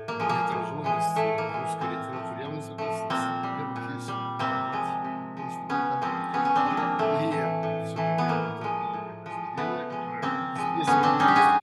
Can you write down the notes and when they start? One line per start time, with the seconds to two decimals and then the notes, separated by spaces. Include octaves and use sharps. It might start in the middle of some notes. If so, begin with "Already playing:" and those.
Already playing: A2
0.08 A#3
0.20 F3 G#3
0.29 A#3
0.52 A2
0.84 E3 G#3
1.16 A2 A3
1.38 A#3
1.49 E3 G#3
1.80 A2 A#3 C4
2.13 F3 A3
2.45 A2
2.78 F3 A3
3.10 A#2 A#3 C4
3.43 G3
3.76 A#2
4.08 G3
4.39 C3 A#3 C4
4.72 F3 G#3
5.04 C3
5.37 F3 G#3
5.69 C#3 B3 C#4
6.02 F3 G#3 A#3 C4
6.33 C#3 B3 C#4
6.45 C#4
6.56 C4 D4
6.66 F3 G#3
6.77 A#3
6.99 A2 A3
7.31 E3 A3
7.63 A2
7.96 E3 A3
8.18 B3
8.28 A2 A#3
8.61 F3 G#3
8.93 A2
9.26 F3 G#3
9.57 C#3 A3 B3
9.90 F3 G#3
10.22 C#3 A#3 C4
10.55 F3 G#3
10.87 D3 B3 C#4
11.03 C4 D4
11.19 G3 C#4 D#4
11.28 G4
11.36 F#4 G#4